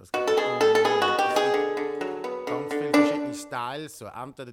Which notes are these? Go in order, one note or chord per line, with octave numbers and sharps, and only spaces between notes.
B2 F#4
A4
B2 G#4
G3 A4
A4
B3 G#4
F#4
B2
G4
B2
G#4
D3
D3
F#3
B3
D3
D3
D3 D4